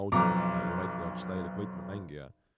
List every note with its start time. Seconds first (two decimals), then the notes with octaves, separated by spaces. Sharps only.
0.12 B1 F2 A#5 D6